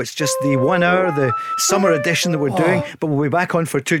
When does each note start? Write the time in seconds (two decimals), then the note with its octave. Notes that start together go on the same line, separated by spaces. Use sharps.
0.20 C5
0.85 F2
1.04 G#4
1.29 E6
1.69 F#4
1.84 D5
2.22 F3
2.55 D4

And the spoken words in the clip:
It's just the one hour, the summer edition that we're oh. doing, but we'll be back on for two.